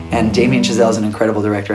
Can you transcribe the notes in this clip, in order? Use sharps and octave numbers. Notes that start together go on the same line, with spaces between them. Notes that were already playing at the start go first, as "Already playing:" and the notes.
Already playing: E2
B2 F3
G3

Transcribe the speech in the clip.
and Damien Chazelle is an incredible director.